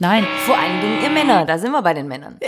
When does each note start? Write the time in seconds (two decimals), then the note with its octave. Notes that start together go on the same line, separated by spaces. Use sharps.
0.18 D#4 C#5